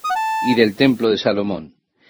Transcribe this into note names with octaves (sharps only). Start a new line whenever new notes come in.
D#6
F#5
A5